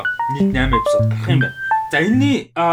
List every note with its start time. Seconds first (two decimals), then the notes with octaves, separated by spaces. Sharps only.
0.05 F#6
0.19 A#5
0.40 G3
0.53 G1
0.73 C6
0.86 D5
0.99 A2
1.29 C3
1.41 G6
1.71 A5
1.94 A6
2.14 A2